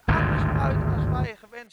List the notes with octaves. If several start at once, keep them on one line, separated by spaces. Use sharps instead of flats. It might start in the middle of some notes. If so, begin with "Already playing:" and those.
G#1 D2 G2 A#2